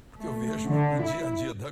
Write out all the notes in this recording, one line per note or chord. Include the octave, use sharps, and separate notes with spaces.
A3
D3
E4